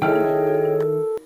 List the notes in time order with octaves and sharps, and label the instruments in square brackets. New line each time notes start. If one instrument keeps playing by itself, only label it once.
[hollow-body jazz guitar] D#3 E4 [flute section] G#4 C#5 D#5 [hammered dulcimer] A4 [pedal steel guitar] G5 F6